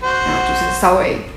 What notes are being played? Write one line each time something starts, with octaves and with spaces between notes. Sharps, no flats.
F#4 C5 F#5